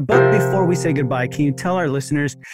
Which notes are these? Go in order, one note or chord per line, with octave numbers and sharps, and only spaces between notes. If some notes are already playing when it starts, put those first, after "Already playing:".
C3 F3 A#4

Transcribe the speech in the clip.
But before we say goodbye, can you tell our listeners